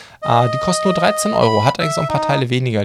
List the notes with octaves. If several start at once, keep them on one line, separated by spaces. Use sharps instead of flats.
D#5
B5
E5
D#4